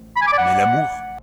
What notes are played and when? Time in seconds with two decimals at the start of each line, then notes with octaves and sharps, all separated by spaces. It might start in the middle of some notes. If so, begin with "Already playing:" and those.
0.16 B5
0.22 G#5
0.27 D6
0.33 D5
0.38 F#5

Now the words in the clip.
Mais l'amour,